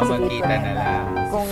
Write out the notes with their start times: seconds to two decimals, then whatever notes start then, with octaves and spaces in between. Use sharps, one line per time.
0.01 B3 B4
0.22 D4
0.43 C#3 G5
0.65 C#3
0.86 F#2 G5
1.06 F#2
1.16 G5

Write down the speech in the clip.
si magkita na lang. Kung